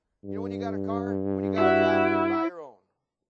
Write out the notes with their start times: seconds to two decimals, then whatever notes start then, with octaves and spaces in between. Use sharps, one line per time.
0.24 G2
1.58 E4 F#4